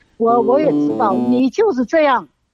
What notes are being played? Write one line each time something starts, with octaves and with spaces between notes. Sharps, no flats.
C3
E3
D3
A2
B2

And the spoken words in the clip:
我我也知道，你就是这样，